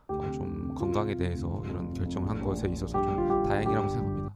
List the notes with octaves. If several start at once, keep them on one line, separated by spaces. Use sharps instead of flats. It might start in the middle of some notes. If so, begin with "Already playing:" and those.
D2 G4
C3
D2
C3
C3 F4
C3
C3
D2
F1
F2
C3
F2
A#1
A#1
A#1
A#1
G2 G4
G1
F4
G1 G4
G1
G2 G4
G1
G1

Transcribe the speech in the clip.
어, 좀 건강에 대해서 이런 결정을 한 것에 있어서 좀 다행이라고 생각합니다.